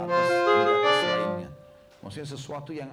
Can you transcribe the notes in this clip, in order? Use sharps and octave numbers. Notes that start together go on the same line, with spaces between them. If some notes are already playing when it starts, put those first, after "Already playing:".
Already playing: F3
F4 C5
F4
G#4
G#4
D4 D5
F3